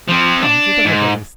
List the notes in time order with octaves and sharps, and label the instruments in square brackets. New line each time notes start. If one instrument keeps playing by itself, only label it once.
[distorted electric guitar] F3 C4
D4
G#2